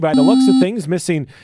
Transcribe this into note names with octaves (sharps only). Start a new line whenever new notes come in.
C4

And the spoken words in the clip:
by the looks of things. Missing